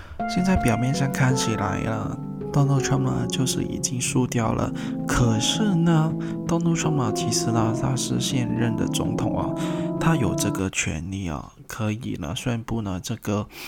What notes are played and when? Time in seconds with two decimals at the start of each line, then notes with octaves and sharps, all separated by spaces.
0.20 A3 F5
0.38 C#3
0.57 A3 F5
0.75 C4
0.94 F#3 B4
1.12 F#3
1.31 C4 A4
1.49 F#3
1.68 D3
1.86 C4
2.04 D3
2.23 G3
2.41 C4 G#4
2.59 C4 G4
2.78 C4 F#4
2.97 G3 C#4
3.15 F3
3.33 F3
3.52 C#3
3.70 C#3
3.89 F3
4.07 C#3
4.26 C#3
4.44 A#3
4.62 E3 C4
4.81 A3
4.87 C4
4.99 E3
5.11 C#4
5.18 A3
5.36 C4 D#4
5.55 E3
5.73 E3
5.92 A3
6.10 E3 E4
6.28 G#3
6.47 E3
6.65 C4
6.83 C4 F#4
7.02 C4
7.09 F4
7.21 E3
7.33 F4
7.39 E3 E4
7.54 C3 D#4
7.64 E4
7.76 A3
7.94 A3
8.12 F#3
8.31 F#3 D4
8.50 A3
8.56 E4
8.68 D#3
8.81 C4
8.87 D#3
9.05 F3 C#4
9.23 F3 D#4
9.42 D3 E4
9.60 F3 D#4
9.78 F3 E4
9.97 D3
10.03 E4
10.16 D3
10.28 E4
10.34 D3
10.41 D4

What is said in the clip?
现在表面上看起来了，Donald Trump 呢就是已经输掉了，可是呢，Donald Trump 其实呢他是现任的总统啊。他有这个权利啊，可以呢宣布呢这个